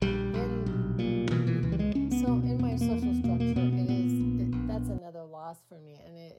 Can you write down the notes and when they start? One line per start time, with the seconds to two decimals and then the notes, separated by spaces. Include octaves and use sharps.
0.02 A#1 G3
0.34 A#1
0.66 B1
0.99 A#2
1.31 B2 E3
1.47 E3
1.63 C#2 E3
1.72 G3
1.79 G#3
1.95 C#2 C#4
2.11 B3
2.27 B2 B3
2.43 B3
2.59 E2 B3
2.72 B3
2.81 A#3
2.92 E2
3.02 B3
3.24 B2 A#3
3.40 A#3
3.56 B2 B3
3.72 B3
3.88 A#2 B3
4.20 A#1
4.52 A#1